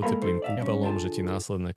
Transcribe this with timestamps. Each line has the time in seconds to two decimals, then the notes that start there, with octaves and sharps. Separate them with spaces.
0.02 G#3 A#3 A4 A#4 F5 B5
0.22 D#4 A4 C5
0.42 D5 E5 F5
0.58 G2 C#4
0.83 D3 F4 G#4 G5 A5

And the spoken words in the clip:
teplým kúpelom, že ti následne